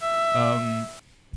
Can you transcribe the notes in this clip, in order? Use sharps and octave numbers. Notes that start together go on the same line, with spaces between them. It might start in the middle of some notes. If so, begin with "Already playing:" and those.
Already playing: E5